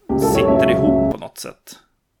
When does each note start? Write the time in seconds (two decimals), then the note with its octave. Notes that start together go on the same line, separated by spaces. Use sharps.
0.09 C#2 G4
0.22 A4
0.30 F#3
0.35 C#5
0.48 C#2 E5
0.67 F#3
0.86 C#2